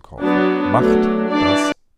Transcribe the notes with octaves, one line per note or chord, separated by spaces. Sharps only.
F#3 B3 D4
F#3 A3 D4
E3 D4 D5